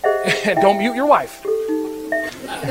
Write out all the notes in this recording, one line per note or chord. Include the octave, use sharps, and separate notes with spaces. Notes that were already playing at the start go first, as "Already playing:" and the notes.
G4 G#4 C5 D#5 E5 F#5
E4 E5 G5
G4 A4
D#4
E5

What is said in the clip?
don't mute your wife.